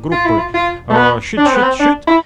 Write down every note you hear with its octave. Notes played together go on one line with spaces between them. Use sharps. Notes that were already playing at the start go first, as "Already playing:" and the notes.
F4
E4
F4
F4
A3
B3
D4
C4
B3
C4
D4
E4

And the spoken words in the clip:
группы Shit. э,